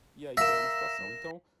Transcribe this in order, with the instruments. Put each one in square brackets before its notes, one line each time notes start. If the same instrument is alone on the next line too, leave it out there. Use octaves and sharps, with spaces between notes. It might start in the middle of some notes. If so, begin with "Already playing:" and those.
[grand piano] A#4 F5 [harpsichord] E5 [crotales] A#6 E7